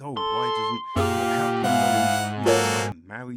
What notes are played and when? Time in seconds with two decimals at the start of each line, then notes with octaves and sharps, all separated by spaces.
0.17 A4 C6
0.96 F#2 A#3 F4 G4 G#4 F5 D6
1.64 G#2 E4 F5 F#5
2.46 F#3 A#3 F4 F#4 A4 A#4 C#5